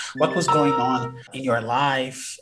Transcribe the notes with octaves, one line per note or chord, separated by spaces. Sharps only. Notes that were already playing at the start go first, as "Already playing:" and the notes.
C3 A6
A#4 A#5 E6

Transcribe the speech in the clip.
What was going on in your life?